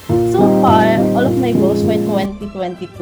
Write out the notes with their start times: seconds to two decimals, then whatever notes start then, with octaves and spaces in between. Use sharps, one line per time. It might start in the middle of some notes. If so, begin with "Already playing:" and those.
0.09 A#2
0.38 G3 C4 D#4
0.68 A#2
0.96 G3 C4 D#4
1.25 A#2
1.54 F3 G#3 C#4 G#4
1.83 A#2